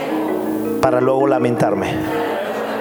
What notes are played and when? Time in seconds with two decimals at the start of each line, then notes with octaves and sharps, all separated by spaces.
0.10 D#4
0.28 F#4
0.46 D#4
0.65 A#4
0.83 D#4
1.01 F#4
1.20 D#4
1.38 A#4
1.57 D#4
1.75 F#4
1.93 D#4
2.12 A#4